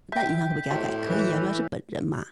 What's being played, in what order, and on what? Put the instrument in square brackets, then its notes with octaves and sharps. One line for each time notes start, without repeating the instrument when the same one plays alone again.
[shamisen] E5 G5 [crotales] G6 B6
[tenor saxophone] A2 [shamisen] C4 F#4 A#4
[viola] E3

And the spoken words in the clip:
那银行可不可以给他改？可以啊，因为他是本人嘛。